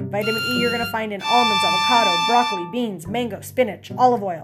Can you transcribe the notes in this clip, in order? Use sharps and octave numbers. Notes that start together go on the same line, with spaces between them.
F6
A5 D6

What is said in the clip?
Vitamin E you're going to find in almonds, avocado, broccoli, beans, mango, spinach, olive oil,